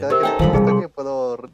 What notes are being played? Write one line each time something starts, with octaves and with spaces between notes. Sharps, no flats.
C3 G4 A#4
C#4 D#4 A4 G5
D#3 F3 G3 B5
C3 G3 D#4 G#4
G#4 C6